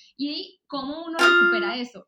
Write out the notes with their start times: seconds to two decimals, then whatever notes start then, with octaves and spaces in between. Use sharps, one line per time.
1.19 F4 F5 D#6